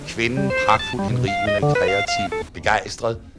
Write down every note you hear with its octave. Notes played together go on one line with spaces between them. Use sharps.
G3
C5
A5
G3
B2
F5
D#5
D3
B4
F5
F5
A4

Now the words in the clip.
Kvinden pragtfuld, henrivende, kreativ, begejstret.